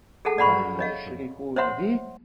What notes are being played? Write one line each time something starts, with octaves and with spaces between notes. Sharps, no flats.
G#4 A4 F#5 A5
D5 F#5 B5 C#6
C#5 D#5 F5
C5 C#5 E5 F#5 C6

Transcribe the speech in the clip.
لا يشركون بي